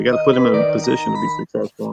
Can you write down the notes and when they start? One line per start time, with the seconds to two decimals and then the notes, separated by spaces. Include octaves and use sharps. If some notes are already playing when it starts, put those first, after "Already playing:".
Already playing: D#3 D#4
0.13 D#5
0.33 B4
0.53 D#3 D#4 D5
0.84 A#5
1.15 B5